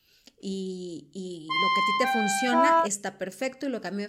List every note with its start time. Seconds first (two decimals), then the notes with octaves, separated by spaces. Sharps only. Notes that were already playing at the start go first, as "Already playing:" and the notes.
1.50 C6
2.04 G5
2.52 E4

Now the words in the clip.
y, lo que a ti te funciona está perfecto y lo que a mí me